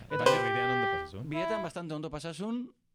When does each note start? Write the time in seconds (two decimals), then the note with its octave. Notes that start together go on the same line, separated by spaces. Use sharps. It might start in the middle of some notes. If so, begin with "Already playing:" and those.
0.11 B4
0.26 G4 B4 C5
1.35 E4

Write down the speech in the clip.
Eta- Baina bidean ondo pasasun. Bietan bastante ondo pasasun,